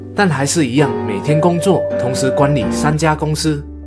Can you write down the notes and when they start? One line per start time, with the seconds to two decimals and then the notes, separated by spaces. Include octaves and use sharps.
0.78 D#2 F#4 G#4 A#5
1.28 D5
1.90 F#2 G3 B3 D5
2.61 G2 A#2 F3